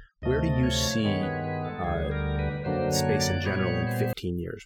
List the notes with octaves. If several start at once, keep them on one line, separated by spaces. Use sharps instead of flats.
D2 C3 F3 A3 D#5
C#5
G2 D#3 G#3 B3 C#5
B4
B4
A4
D2 D3 G3 G#4
A#4
B4
F#2 D3 F#3 A#3 D4 C5
C#5
D5
A#2 G3 B3 C#5
C5